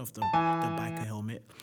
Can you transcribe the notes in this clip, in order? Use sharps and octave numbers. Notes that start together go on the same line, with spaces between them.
A5
E3 G#5